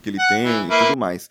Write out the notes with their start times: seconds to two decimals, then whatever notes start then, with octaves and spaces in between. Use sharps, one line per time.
0.19 F#5
0.42 E3
0.70 A#3 E4 B4